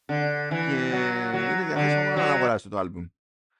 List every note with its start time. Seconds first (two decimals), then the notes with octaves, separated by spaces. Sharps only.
0.09 D3
0.51 E3
0.92 F#3
1.34 F#3
1.76 D3
2.17 F#3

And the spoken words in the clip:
και είναι διαθέσιμο μόνο να αγοράσετε το album.